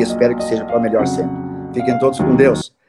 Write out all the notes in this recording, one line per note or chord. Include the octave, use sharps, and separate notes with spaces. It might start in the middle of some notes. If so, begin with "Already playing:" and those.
Already playing: A#1 A#2 F#3
D#5
D#5
F5
F2 C#3 F#3 F#5
F5
F5
D#2 D#3 F#3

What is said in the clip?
espero que seja para melhor sempre. Fiquem todos com Deus.